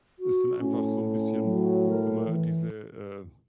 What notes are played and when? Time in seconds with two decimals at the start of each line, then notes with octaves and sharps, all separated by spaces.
0.19 F#4
0.58 A2 C#4
1.44 F#3
1.90 A#4
2.25 E3